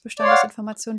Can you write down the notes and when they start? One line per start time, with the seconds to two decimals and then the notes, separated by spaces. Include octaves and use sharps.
0.19 D5
0.22 C#5
0.25 C6
0.28 F5
0.31 F#5